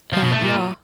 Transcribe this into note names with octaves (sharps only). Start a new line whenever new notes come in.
F3
B2
A3
A#2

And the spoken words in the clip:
Äh, jaa,